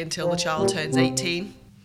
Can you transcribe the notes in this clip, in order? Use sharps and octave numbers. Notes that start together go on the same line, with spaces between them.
F3
A#2 G3
C3 C4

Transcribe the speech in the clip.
until the child turns 18.